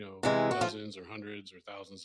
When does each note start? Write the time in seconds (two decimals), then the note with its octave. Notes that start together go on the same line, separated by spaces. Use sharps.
0.23 C3 E3 G#3
0.51 F#4
0.61 F3 F4